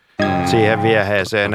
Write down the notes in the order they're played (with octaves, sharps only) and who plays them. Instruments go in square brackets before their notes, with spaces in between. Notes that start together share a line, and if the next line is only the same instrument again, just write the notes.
[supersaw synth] G#2 C#3 [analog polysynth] F3 [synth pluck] D#5 G#6 [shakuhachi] G5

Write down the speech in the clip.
mm. siihen vieheeseen.